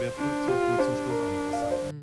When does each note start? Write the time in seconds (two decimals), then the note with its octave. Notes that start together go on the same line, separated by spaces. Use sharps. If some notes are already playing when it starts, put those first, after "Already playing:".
Already playing: C5
0.18 D4
0.48 F4 G4
0.78 D4 C5
1.10 A#4
1.53 F5
1.62 D5
1.71 C5